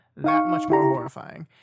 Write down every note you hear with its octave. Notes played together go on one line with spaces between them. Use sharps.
D#4 F5 C#6
E4 G4 A#5